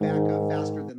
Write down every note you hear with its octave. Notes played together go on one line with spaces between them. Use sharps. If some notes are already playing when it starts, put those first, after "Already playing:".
Already playing: G#2 D#3 G#3